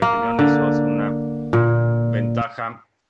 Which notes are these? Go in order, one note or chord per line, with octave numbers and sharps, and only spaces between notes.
A#3
D3
A#2